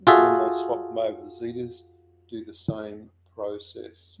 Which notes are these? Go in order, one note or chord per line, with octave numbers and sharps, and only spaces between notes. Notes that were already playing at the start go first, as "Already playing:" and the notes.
F4 F#4 G#4 A4 E5